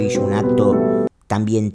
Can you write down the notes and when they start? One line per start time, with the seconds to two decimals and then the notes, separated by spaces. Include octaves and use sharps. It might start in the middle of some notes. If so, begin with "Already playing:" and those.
Already playing: B2 B3 B4
0.14 G3 C4 C5
0.43 B2 B3 B4
0.72 G3 A3 A4